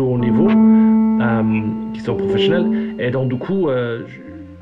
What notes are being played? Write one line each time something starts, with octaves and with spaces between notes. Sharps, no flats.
A3
A3
G3
G3
A3